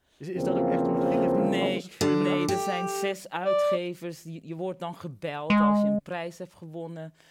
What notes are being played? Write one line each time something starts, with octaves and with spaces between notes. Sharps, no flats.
E2 C#3 F3 A#3 C4
D3
G4
D5
G#3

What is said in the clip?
Is, is dat ook echt hoe het ging? Heeft iemand nee, anders het voor je bedacht? Nee, er zijn zes uitgevers. Je, je wordt dan gebeld als je een prijs hebt gewonnen